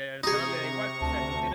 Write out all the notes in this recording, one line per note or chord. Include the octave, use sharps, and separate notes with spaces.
C3 D#4 G#4 A#5 C#6
D2 A5